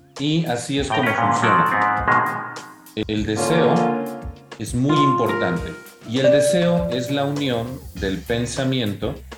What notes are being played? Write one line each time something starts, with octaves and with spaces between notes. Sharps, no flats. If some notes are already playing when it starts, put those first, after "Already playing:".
A2 G5 A#5
C#4 B4
A#2 D3
F3 F#3 A4 D5
G#2 B3 C4
B2 D#3 F3 G#3
D3 A#3 C#4 F4
F4
A#4
D5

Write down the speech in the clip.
Y así es como funciona. El deseo es muy importante y el deseo es la unión del pensamiento